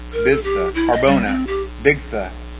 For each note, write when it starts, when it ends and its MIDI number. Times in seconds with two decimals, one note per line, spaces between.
0.13 0.30 70
0.31 0.39 69
0.44 0.69 67
0.75 0.92 64
0.92 1.01 75
1.06 1.23 55
1.26 1.47 60
1.47 1.61 67